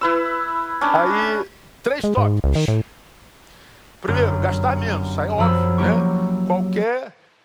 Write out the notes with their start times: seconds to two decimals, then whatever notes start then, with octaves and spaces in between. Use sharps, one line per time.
0.01 E4 B4 E6
0.81 C#4 D4
2.04 G#3
2.17 G#2
2.44 C#2
2.55 D#3
2.68 A2
4.08 G1 F#2
5.38 F#2 F3 B5 E6
5.78 F#3 A#3 E4 G4 C#6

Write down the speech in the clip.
Aí, três tópicos. Primeiro, gastar menos, aí é óbvio, né? Qualquer